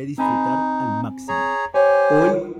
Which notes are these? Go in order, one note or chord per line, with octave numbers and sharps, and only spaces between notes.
C4 D#4 G#5 B5
G#4 C#5 A#5
G4 C5 C#5 G#5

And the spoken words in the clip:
a disfrutar al máximo. Hoy